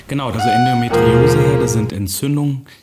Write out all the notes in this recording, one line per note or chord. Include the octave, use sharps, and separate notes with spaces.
F#5
D#2 B2 F3 G#3 A#3 A#4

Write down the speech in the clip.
Genau, also Endometrioseherde sind Entzündungen,